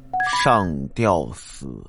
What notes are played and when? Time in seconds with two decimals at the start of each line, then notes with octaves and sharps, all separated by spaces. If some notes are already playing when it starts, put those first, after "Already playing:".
0.14 F#5
0.20 G#6
0.27 D6
0.33 B5
0.40 G#6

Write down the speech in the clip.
上吊死